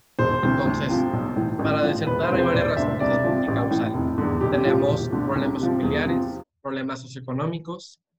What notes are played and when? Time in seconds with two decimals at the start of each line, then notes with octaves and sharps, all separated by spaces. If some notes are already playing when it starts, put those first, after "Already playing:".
0.19 E1 C5
0.42 D2 C3 E3
0.66 D2
0.89 C3 F3
1.13 B1
1.36 A2 E3
1.59 A1
1.83 A2 F3
2.07 E1 B4
2.23 C5
2.30 E2 C3 F3
2.38 C5
2.54 E1 D5
2.77 D2 D3 E5
3.00 C2 D5
3.24 F3
3.29 C3
3.48 A1
3.70 A2 E3
3.94 F1
4.18 E2 D3
4.41 B1 G4
4.65 A2 F3
4.88 E1
5.12 D2 D3
5.35 C2
5.59 C3 F3
5.82 E2
6.06 C3 F3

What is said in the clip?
Entonces, para desertar hay varias razones, es multicausal. Tenemos problemas familiares, problemas socioeconómicos,